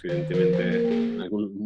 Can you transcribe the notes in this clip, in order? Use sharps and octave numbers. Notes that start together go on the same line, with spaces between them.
D#3 C5
F3 A#4
C5
A#3
A#4
A#3
G#4